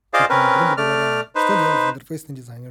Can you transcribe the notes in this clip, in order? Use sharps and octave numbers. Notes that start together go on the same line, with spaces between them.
F4 G#4 C5 D5 D#5 F5
C4 C#4 A#4 B4
A3 D5 F6
D#4 B4 C5